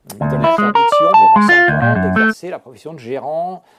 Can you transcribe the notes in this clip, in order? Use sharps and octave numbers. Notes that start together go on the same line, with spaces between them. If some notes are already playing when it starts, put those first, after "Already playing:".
D2
E4
G#3
A#4
D5
A5
G#3
F4
D2
A#2
F#2
A3